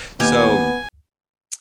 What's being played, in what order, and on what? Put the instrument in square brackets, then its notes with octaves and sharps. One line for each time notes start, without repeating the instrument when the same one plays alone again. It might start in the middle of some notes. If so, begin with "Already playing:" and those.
[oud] D#2 G4 [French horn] B3 [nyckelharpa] G#5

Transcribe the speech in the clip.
So